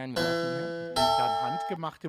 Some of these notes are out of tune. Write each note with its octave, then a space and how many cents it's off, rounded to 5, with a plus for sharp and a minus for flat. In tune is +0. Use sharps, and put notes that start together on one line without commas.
E3 +35 E5 +35
A4 +30 E5 +0 G#5 -45